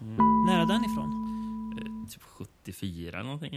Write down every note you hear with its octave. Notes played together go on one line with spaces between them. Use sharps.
G#1 A3 B5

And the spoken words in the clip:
Mm. När är den ifrån? Eh, typ 74 eller någonting.